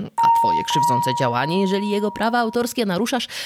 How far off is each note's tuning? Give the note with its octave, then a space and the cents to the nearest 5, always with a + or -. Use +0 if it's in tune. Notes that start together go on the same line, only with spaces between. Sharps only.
A#5 -15
A#5 +35